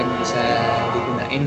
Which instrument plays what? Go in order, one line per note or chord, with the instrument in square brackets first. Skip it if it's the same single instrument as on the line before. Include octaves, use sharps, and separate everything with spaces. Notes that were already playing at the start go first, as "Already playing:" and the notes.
Already playing: [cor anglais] A3 [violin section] F4 A#4 C#5 F#5
[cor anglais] G#3
A3
G#3
A3
G#3
A3
G#3